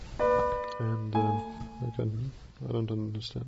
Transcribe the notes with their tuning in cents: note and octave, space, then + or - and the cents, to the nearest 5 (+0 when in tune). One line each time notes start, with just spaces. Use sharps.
B4 +0 D5 +30
A3 +35 G#5 +0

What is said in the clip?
And um, I can I don't understand.